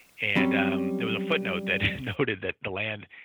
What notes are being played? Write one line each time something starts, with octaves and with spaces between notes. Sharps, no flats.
F#3 G3 C4 C#4